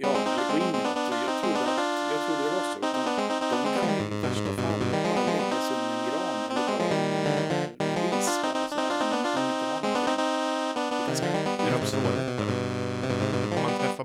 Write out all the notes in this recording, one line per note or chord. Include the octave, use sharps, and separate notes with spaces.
G3 B3
G#3 C4
C4 D#4
D4 F4
G#3 C4
G#3 C4
G#3 C4
B3 D4
B3 D4
D4 F4
C4 D#4
G#3 C4
B3 D4
C4 D#4
D4 F4
C4 D#4
C4 D#4
B3 D4
G#3 C4
C4 D#4
C4 D#4
B3 D4
G#3 C4
G3 B3
F3
D#3 G3
G#2
G#2
G2 B2
G#2
G2
G2 B2
G#2
G2 B2
D#3 G3
F3 G#3
G3 B3
F3 G#3
G3 B3
C4 D#4
C4
B3 D4
G#3 C4
F3 G#3
D#3 G3
D3
D#3
D3 F3
D#3 G3
F3 G#3
G3 B3
D4 F4
C4 D#4
C4 D#4
D4
C4 D#4
D4 F4
C4 D#4
B3 D4
D4 F4
C4 D#4
G#3 C4
B3 D4
C4 D#4
C4 D#4
B3 D4
B3 D4
C3 D#3
D3 F3
D#3 G3
G3 B3
G3 B3
C3 D#3
G#2 C3
G#2 C3
G2 B2
C3
B2
G#2
G2 B2
C3
G2 B2
G#2 C3
G2 B2
G#2
F3
D#3 G3
G3 B3
G3 B3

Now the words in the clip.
ja, eller gå in i något. Jag trodde, att, jag trodde det var så. Utan de kan i värsta fall bara lägga sig under en gran eller bara under någon, någon ris bara så här. Mm. Om de inte har någonting. Det är ganska... Helt, Är de svårväckta då? Om man träffar